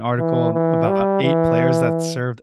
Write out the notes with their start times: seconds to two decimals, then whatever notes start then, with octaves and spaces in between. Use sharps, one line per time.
0.19 E3
0.54 E3
0.88 G3
1.23 E3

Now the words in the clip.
article about eight players that served